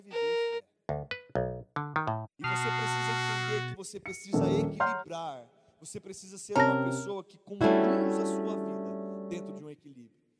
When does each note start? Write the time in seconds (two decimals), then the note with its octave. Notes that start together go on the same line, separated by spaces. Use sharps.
0.12 A#4
0.89 D2
1.11 B4
1.35 B1
1.76 D3
1.96 D#3
2.07 A2
2.44 B2 F#4 A5 D#6 F6 A6 C7
4.06 C#7
4.33 D#1 A#1 A#3 C#4 A4
4.80 C#5 F#5 A#5 C6 F6 G6
6.56 C3 C4 C#4 A#4 C#5 A5 A#6
7.61 G3 A3 C#4 D4 E4 F#4